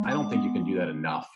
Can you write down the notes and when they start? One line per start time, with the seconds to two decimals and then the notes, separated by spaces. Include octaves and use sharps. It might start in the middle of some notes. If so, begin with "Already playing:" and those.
Already playing: G#3
0.11 D6
0.32 B3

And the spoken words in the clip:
I don't think you can do that enough.